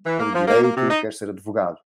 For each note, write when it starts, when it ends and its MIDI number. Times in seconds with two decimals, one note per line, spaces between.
0.06 0.16 52
0.19 0.32 58
0.34 0.43 53
0.48 0.60 58
0.62 0.72 58
0.75 0.87 48
0.90 0.99 63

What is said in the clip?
pelo direito, quero ser advogado.